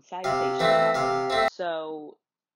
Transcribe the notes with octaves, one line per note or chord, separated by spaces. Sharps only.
C3 F5
E3 A3 C4
C3 F5
A3 C4